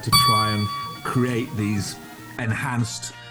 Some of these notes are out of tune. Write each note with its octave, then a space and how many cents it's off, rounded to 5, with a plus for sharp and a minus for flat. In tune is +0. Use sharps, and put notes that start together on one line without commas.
C#6 +45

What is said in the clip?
to try and create these enhanced